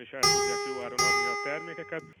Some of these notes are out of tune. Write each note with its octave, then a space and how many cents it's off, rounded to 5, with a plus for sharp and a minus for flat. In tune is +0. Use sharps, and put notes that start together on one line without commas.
G#4 -35
G#4 -30